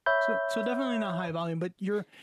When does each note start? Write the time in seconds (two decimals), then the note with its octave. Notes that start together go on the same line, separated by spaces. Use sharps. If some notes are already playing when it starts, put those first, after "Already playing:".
0.06 C#5 E5 B5 G6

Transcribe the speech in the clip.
So so definitely not high volume, but your